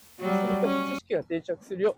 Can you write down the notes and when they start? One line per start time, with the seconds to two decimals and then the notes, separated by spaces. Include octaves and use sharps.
0.20 F#3 G3
0.63 C#4